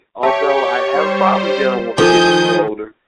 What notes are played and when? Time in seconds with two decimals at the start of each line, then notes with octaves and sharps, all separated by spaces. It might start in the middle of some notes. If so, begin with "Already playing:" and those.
0.23 G4 C#5 E5 A5 E6
0.95 G3 C5
1.98 D#3 F3 D#4 A4 G#5 D6 D#6 G6